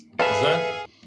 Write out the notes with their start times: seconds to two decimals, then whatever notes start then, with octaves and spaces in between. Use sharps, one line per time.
0.19 G#4 A4 B4 E5 F5 A5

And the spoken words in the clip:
Dobrze?